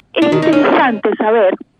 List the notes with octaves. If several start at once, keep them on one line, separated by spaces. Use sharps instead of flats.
D4
D#3
D#4
C#4